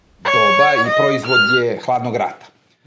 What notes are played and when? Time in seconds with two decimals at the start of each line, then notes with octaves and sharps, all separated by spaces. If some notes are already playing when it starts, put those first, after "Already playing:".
0.25 C#5
0.87 D#5
1.25 F6